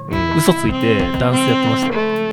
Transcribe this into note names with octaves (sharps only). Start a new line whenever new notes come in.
E4
C4
C4
A3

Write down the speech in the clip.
うん。嘘ついてダンスやってましたわ。